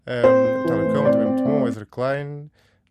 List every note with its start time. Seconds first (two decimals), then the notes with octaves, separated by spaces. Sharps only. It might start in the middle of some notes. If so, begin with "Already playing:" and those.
0.24 C4 C5
0.44 C4
0.64 E3
0.85 A2
1.05 C4 D5
1.25 C4
1.46 A3